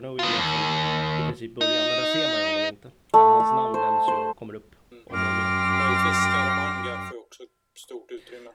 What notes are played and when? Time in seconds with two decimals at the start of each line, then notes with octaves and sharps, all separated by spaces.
0.19 B3 F4
0.39 D#2
1.61 D#4
3.14 A3
3.40 A3
3.74 C5
4.08 C5
5.11 F#2 G5 C6 D6 F6 A#6